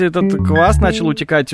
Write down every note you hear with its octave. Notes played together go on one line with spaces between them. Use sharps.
G3
F#2
G#6
D2
A3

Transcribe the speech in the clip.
этот квас начал утекать